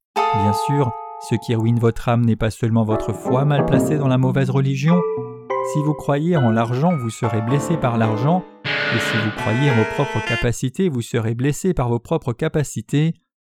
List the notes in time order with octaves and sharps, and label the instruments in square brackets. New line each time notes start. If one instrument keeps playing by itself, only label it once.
[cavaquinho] G#4 A4 F5 D#6
[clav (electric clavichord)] E4 F#4 G#4 D5 E5
G3 G#3 C4 A4
E3 A#3 D#4 G4 G#4 C#5
F2 A2 C3 G3 A#3 D#4
[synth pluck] F#3
A4 B5 D6
B2
G4 C5 B5 C6
G1 F4 E5 F#6
[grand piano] D#6 C#7
D5 F5 G#5 A5 C#6 E6
D#1 E3 A3 C4 D4 C#6
G#3 F4
G#3 D4 D#4 G#4 A4 B4
[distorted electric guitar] D3 G#3
[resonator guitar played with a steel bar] B2 [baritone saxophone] A3
[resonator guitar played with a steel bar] G#4 A#4
[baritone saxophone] F4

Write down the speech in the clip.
Bien sûr, ce qui ruine votre âme n'est pas seulement votre foi mal placée dans la mauvaise religion. Si vous croyez en l'argent, vous serez blessé par l'argent, et si vous croyez en vos propres capacités, vous serez blessé par vos propres capacités.